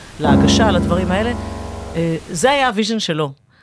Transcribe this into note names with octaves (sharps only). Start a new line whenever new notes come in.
F#1 C#2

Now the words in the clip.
להגשה, לדברים האלה. זה היה ה vision שלו.